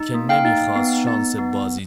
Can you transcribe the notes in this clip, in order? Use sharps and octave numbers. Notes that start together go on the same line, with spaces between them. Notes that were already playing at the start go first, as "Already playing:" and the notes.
Already playing: D#4
A#3
F5 G5
D#4
B3
D#4
B3